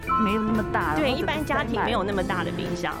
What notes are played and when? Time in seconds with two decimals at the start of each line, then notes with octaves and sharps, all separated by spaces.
0.07 F2 C6 E6 F#6 D7
0.47 G#1 C#2 A2 F4
1.53 A#3
1.86 A1 E2 G#2 C4
2.30 B1 A2 C#3 F3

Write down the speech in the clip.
没有那么大，对一般家庭没有那么大的冰箱啊。